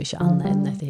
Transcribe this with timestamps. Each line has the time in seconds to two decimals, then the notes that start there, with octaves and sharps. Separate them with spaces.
0.21 F3
0.45 G3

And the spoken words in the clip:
ikke annet enn etter